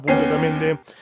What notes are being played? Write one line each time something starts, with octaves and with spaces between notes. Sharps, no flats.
D#2 B3 C#4 C7